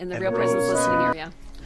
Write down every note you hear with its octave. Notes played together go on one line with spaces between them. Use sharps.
B2 A#3 C#4 A#4 C#5
B4 D#5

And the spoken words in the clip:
in the And Real Presence listening too. area.